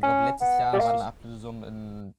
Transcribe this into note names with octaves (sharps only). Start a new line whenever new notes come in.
C#4
B3
G3
A#3